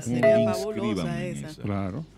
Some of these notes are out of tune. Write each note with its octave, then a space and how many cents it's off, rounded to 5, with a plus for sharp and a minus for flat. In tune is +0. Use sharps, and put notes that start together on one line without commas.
G#4 +0 E5 +0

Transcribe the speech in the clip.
Sería fabulosa esa. Claro.